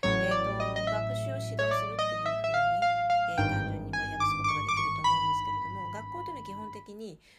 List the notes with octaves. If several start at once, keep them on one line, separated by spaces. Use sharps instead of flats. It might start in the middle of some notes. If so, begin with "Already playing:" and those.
A1 A2 F#3 C#5
D5
D#5
D#5
E5
C#5
D5
D#5
E5
E5
F5
F5
F5
G#1 G2 D#3 G5
G#5
D6
D6
C#6
D6
C#6
B5